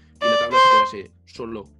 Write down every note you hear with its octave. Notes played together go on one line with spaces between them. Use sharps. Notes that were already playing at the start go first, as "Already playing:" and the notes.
D5
C5